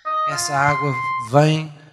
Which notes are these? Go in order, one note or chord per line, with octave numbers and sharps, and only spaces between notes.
D#5
F4
C6
C6